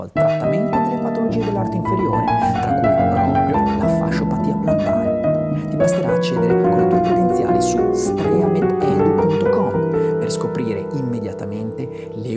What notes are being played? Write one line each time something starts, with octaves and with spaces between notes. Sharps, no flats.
D#3 E5
G3 D#5
A#3 A5
A#3
A#1
A2
A2 B5
B5
A#1 A5
G#5
F#1 G5
F#5
C#3 F5
E5
F#1 F5
G5
C#3
G5
C#2 A5
E3 E5
C#2
C#2
G2 D#5
E5
A#3
D#5
D#3 D#5
D#3
F3 C#5
F3 B4
F3 A#4
F#4
G2 F4
F#4
B1 F4
F4
B3
F#4
B1 F4
G#3 F#4
G2 G4
G#4
F#3
G4
F#3 F#4
G4
G2
A4
G3 A#4
G3 B4
E3 A#4
A4